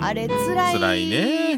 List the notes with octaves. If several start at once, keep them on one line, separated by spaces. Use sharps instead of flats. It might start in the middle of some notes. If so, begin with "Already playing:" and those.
Already playing: D3 F#3 B3 E4
G#2 F#3 A3 C#4 G#4 B4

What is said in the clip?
あれつらい。辛いね。